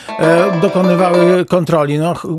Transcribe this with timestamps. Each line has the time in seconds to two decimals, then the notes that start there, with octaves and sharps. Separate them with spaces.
0.09 A3
0.23 E4 D5
0.31 E5
0.38 C4 D5
0.53 E4
0.68 G3
0.84 G3 D5
0.99 E3
1.14 E4 D5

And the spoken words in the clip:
e, dokonywały kontroli, no,